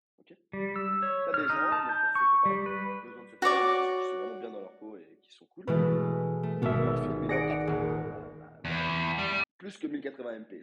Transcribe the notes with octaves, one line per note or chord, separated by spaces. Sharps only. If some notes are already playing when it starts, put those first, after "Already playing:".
G3
E6
C#5
F6
D#4
A5
G6
C#6
G3
B4
F#4 C#5 D5 C#6
B2 E3 G#3 A3 B4
A3
G#1 B2 B3 E5
G#4 D5 F#5 A#6 C#7 D7
D#1 G#4 F#5
E2
G3